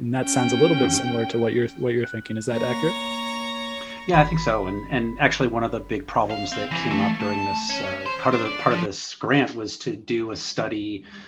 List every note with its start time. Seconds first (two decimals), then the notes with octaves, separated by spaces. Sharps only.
0.22 C#4 G5
2.05 F#6
2.52 A#3 C#5 A#5
4.14 G1 B5
6.31 F5
6.52 C4
6.71 E3
6.91 A3
7.21 A5
7.69 C#4
8.06 C5
8.33 D4
8.46 D5
8.71 F3